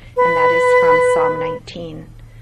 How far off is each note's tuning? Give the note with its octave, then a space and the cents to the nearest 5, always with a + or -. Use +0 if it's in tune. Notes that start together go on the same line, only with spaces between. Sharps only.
B4 +15